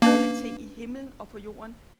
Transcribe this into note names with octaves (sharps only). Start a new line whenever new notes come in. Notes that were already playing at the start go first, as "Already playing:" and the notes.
A#3 C#4 D4 B4